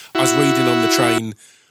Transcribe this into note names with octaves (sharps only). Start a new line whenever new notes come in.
E4 F#4